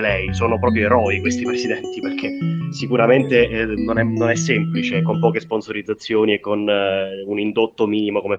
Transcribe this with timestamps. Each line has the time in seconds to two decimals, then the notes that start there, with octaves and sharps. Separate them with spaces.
0.09 B1
0.28 F#2
0.48 F#2
0.67 A3
0.86 F#2
1.06 F#4
1.25 B3
1.45 F#4
1.65 F#4
1.84 F#4
2.03 C#4
2.23 C#4
2.41 E3
2.61 C#3
2.80 C#3
3.00 C#3
3.20 A4
3.38 B1
3.59 B1
3.77 B3
3.96 A2
4.17 E4
4.35 E3
4.55 E3
4.75 B3
4.94 E3
5.14 E3